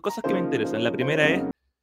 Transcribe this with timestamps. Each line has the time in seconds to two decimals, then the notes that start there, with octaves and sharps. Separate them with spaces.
0.09 A#5
0.24 C#3 F3 A#3 D#4 C5
0.64 C5
0.73 C#5
1.01 C5
1.12 C#5
1.21 F2 C#3 F#3 A#3 D#4 D#5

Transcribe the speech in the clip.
cosas que me interesan. La primera es,